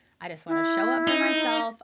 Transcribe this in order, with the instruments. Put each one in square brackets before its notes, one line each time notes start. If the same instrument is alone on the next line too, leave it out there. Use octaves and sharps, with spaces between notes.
[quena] E4
[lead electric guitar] D#4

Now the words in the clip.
I just want to show up for myself.